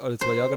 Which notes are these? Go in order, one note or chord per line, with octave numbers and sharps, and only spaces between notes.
C5